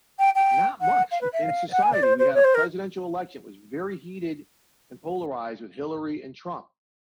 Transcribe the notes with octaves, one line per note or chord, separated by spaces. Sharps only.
G5
G5
F#5
F5
B4
E5
F5
F#5
G#5
D5
C5
C5
C#5
C5
A#4